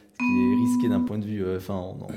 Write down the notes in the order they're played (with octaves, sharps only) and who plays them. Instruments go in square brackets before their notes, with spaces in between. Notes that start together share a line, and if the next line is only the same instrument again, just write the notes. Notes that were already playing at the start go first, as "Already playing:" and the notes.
[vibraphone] B3